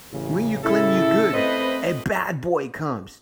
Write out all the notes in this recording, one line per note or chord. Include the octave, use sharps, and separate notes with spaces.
A1 C#3
A2 C#3 E4 A4
A3 C4 B4 C5 D#5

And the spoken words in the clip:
When you claim you good, a bad boy comes.